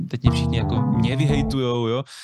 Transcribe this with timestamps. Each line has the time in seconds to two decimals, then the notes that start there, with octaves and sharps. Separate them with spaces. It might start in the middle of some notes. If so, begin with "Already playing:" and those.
0.26 E2 C3 E3 A#3
0.61 E2 G2 D3
0.76 A#2 C#3 G#3 B3
0.94 D#2 C#3 F3
1.12 C3
1.29 D1 G#1 A3